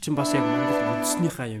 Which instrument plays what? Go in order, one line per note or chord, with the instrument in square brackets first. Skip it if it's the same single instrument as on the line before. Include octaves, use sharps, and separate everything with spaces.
[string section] B3 D4 [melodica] E4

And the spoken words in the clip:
чинь бас яг Монгол үндэснийхээ